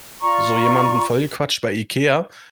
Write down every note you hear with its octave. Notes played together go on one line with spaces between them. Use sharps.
F4 D5 A#5 C#6